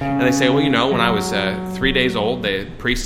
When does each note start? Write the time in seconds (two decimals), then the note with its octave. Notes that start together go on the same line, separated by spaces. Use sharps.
0.01 C#3
0.91 F#3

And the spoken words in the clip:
And they say, "Well, you know, when I was uh, three days old, the priest